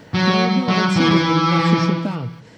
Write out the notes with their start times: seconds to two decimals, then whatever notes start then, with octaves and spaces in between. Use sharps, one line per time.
0.14 F#3
0.69 F#3
0.96 E3
1.11 E3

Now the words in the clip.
ma non abbiamo pensato che la società,